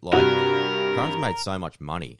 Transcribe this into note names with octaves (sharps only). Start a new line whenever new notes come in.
G2 C3 F#4 A#4